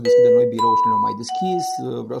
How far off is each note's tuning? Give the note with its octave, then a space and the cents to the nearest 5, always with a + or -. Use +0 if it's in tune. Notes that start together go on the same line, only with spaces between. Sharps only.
B4 -15
B5 +5
F#5 +15